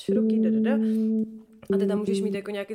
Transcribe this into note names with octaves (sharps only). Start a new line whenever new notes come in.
G3
A3
G3
G3